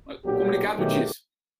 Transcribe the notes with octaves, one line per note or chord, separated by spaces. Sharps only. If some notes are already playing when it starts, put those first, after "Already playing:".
B1 A#2 F#3 D4 G4
B2 D#3 F#3 A3 G4 G#4